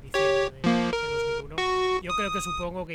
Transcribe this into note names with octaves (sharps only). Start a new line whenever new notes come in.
G4 C#5
F3 A#3
A#4
F#4 C#6
D#6